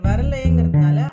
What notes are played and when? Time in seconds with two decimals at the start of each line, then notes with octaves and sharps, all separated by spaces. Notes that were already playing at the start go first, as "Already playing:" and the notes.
0.04 D1
0.45 E2
0.74 D3